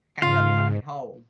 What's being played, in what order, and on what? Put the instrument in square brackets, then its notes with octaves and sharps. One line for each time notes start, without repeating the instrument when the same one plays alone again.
[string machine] G#2 [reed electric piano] C#3 [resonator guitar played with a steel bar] F4 [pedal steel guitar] F5